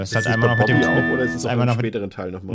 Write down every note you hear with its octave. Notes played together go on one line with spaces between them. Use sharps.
A6
E2 B3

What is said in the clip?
Es ist halt einmal noch mit dem. auch, mit, oder ist es ist auch einmal im noch mit- späteren Teil nochmal?